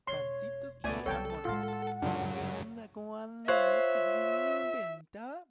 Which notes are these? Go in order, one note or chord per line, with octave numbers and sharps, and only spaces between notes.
E1 C#5 C6
C#2 A3 B3 D5 G#5
C2 C#3 A4 C#5 G5
A2 G#3 F4 F#5
F#2 C#3 F#3 D4 F4
F4 C5 C#5 E5 F#6